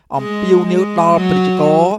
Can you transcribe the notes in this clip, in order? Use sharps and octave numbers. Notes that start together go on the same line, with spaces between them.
G#3
G#3
F#3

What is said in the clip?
អំពាវនាវដល់ពាណិជ្ជករ